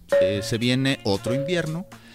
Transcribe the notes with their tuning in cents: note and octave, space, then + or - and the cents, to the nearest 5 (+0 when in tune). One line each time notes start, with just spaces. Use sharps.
C#5 +20
C#5 -15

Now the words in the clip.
eh, se viene otro invierno